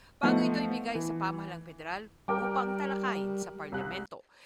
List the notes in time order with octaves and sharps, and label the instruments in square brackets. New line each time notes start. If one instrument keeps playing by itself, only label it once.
[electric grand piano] F3 A3 F#5 [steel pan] B3 D#4
[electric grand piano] E3
[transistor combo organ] G3 [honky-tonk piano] A#4 G5 D6
[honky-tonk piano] C2 F#6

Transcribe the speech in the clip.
bago ito ibigay sa pamahalang federal upang talakayin sa parlamento.